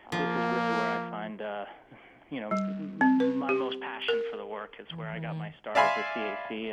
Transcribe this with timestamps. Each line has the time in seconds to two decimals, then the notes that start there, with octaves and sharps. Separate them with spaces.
0.12 F3 A#3
2.51 G3
3.01 C4
3.20 B4
3.49 G4
4.08 A#4
5.75 D5 E5 F5 G#5 B5 C6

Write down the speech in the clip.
this is really where I find uh, you know, my most passion for the work is where mm-hmm. I got my start as a CAC.